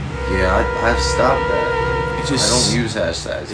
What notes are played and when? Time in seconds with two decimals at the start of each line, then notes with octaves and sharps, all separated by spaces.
0.13 A#4 B4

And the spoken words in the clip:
Yeah, I, I've stopped that. it just I don't use hashtags.